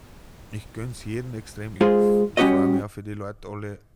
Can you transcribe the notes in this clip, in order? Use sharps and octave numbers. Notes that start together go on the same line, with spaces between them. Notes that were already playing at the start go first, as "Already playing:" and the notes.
G#3 F4 G#4 C5
G3 C#4 F#4 G4 C#5 D#5